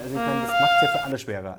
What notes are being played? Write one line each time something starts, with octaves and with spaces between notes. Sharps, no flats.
A#3
F5